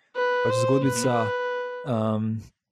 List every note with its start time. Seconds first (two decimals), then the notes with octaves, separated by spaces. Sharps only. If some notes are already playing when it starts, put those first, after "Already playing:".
0.16 B4
0.50 C5
0.84 B4